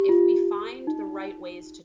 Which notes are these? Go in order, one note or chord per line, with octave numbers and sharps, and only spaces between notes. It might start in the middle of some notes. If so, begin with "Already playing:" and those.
Already playing: G4
F4
D#4